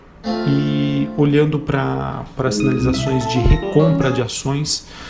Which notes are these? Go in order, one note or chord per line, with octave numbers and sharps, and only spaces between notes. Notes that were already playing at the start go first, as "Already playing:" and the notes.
A3 C4 F4
G#2
D#6
C2
E5
A4
A4
F4
A#6
G3
C#4
G#4